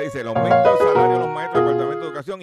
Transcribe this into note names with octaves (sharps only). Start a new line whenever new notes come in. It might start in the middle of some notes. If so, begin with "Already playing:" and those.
Already playing: C#5
A#2 F3 C#5 F5
C#5 F5
B4 D#5
G#4 B4
B2 F#4 A#4
B2 F4 G#4